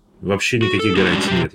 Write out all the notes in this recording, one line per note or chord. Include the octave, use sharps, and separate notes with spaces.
F#4
A4
A#3 D#4 F#4 G#4
G3 G#3 C#4 D4 F#4 G4
B2 G4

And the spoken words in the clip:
вообще никаких гарантий нет.